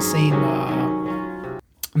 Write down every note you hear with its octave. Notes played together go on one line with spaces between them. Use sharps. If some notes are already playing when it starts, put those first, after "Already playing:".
Already playing: G#2 F#3 C#4 G#4
C3 D#3 F#3 C#4
D#3 F#3 C#4
F#3 C#4 F4
C3